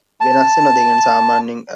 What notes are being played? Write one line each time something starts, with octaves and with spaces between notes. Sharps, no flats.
A5